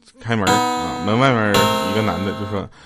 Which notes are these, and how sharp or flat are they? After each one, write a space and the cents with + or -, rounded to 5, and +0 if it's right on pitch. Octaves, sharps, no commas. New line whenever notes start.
B3 +0 D#4 +25
A3 -40 C4 +0 A#4 -15